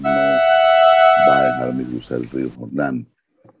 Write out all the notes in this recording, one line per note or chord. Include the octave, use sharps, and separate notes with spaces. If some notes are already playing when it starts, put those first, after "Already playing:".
E5 F#5